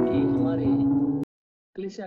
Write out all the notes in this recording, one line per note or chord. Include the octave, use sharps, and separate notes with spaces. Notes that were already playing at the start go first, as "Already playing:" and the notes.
Already playing: B2 E4 F#4
C#2
B2
C#2
D3